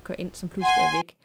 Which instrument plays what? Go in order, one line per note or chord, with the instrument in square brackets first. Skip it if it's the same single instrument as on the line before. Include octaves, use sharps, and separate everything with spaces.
[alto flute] F#5 [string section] G#5 C6